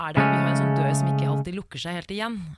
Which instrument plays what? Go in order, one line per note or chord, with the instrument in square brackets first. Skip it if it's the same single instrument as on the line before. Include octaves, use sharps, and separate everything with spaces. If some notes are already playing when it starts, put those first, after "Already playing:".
[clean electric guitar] C#3 G#3 A3 C#4